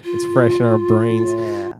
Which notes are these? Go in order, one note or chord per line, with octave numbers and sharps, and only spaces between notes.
F4